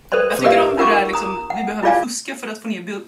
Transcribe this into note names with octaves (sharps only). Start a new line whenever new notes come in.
A4 B4 C5 D5 C6
G4 A#4 B4 D5 E5 F5
D#4 F4 A#4 F#5 C#6 D6
A#5 D#6
F#5
E4 F4 G#4 D5 F5 G#5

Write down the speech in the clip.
Jag tycker om hur det är liksom, vi behöver fuska för att få ner bu-